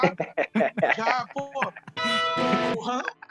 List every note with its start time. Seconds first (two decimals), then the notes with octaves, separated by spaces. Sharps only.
1.98 B4 E5
2.37 B2 F3 A3 B3